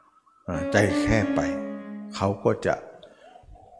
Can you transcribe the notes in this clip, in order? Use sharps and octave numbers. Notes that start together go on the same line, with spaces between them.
C#4
D4
C#4
G#3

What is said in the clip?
ใจแคบไปเขาก็จะ